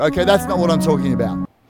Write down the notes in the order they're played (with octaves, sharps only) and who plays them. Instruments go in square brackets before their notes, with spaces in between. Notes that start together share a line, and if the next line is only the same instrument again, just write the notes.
[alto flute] C#4
[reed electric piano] E2 [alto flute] B3
[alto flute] C#4
[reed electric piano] C#3 F#3 [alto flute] D#4
[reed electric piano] E2 [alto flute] C#4